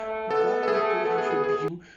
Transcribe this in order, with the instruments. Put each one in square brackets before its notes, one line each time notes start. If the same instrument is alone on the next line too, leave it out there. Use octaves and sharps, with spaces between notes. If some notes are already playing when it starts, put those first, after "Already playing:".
Already playing: [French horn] A3
[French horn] B3 [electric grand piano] A4
[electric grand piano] A4
[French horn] A3 [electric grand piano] G#4
[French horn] B3 [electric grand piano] A4
[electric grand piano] G#4
G#4
G#4